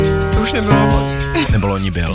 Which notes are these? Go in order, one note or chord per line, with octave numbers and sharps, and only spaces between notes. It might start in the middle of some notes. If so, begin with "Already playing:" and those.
Already playing: D#3 G3
C#3